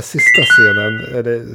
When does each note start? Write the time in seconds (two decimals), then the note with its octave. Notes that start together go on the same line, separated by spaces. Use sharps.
0.19 C7
0.26 B6
0.34 F7
0.42 G7
0.50 F#6